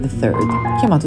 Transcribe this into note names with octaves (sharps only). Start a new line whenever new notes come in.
A#2
A#3 C6
C6
A#2
G#5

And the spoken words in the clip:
III, chiamato